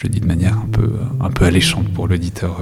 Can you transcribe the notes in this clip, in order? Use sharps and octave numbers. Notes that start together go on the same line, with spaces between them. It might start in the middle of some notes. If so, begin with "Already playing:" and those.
G#2
A2
A2
C3
C3
C3
D#3
E3
G#2
F#2
G#2